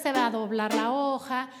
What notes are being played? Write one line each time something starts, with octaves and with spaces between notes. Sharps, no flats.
D4 G4
D4 A4 B4 D5 E5 F5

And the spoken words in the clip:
se va a doblar la hoja,